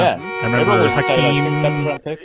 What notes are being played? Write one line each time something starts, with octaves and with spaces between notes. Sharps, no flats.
F#4 A#4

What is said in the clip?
I Everyone remember was excited about sixth, Hakeem round pick.